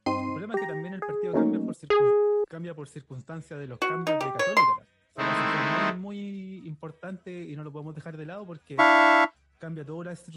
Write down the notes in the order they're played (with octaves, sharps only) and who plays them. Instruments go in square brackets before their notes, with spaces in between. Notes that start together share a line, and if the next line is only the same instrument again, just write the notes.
[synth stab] G2 C4 D#4 C6 C7 D#7
G4 A#5
G#4
D#3 F#3 A3 A#3 C#4 D#4
[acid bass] G#4
[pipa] F#4
D#4
G4
C#5
C6
[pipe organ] D#3 G#3 A3 C4 D#4 E4
[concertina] D4 E4 E5 F5 C#6